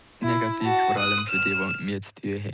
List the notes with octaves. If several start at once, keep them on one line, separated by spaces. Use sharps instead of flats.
E4
F#4 A5
D#6 F#6
F6 E7